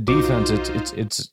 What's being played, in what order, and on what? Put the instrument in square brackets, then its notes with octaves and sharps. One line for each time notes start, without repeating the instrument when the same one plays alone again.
[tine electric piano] B1 F#4 D6 [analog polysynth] D#4 F4 C5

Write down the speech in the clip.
defense, it's it's it's